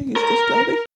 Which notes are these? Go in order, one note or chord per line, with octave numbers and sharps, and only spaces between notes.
A#4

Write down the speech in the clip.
hieß das, glaube ich,